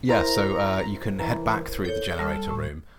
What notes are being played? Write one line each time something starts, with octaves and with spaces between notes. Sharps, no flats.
E4 A#4 C5 A#5
E3 A#5
A4 C#5 G6
G3 A4 F6
A2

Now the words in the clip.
yeah, so uh, you can head back through the generator room.